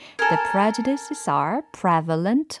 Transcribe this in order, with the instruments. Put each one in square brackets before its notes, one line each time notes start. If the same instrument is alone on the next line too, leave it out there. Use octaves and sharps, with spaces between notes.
[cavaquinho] A4 A#4 [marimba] G#5 A#5 G#6